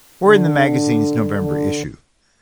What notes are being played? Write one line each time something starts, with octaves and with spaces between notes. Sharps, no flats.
D3
D3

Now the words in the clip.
or in the magazine's November issue.